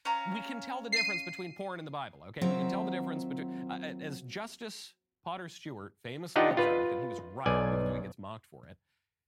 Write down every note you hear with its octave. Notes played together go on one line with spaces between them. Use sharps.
C#4 F5 A#5
C7 D#7
D#2 F#3 C4 F4 E5 A#5
D4 D#4 F4 G4 D#5 F#5
F4 B4
B1 D5 G#5